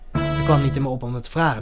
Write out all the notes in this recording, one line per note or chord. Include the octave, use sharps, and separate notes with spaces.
D2 E4